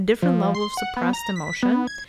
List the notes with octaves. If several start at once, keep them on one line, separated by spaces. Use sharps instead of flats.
F3
C6
F#5
B3
A#5
B6
B3
G#6